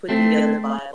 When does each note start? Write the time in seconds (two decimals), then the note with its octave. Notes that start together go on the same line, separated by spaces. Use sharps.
0.09 A3 C4